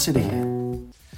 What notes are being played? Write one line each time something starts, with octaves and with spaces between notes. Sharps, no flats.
E2
G2
B2